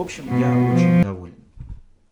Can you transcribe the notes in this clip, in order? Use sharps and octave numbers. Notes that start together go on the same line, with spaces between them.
B2
F3